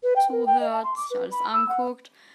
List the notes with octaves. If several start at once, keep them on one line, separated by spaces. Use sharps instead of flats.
B4
G5
A#4
G5
D#5
A5
C6
D6
B4
B5
E6
F#5